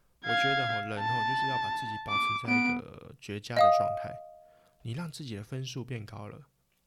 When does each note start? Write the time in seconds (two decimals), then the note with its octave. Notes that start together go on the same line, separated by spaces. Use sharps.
0.25 F5 G#6
0.99 A5
2.09 D6
2.48 B3 D7
3.57 D#5 F5 D#6